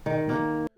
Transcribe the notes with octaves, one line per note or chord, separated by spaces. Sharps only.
D#3
A#3